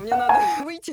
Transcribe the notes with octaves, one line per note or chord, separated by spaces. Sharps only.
F#5
G#5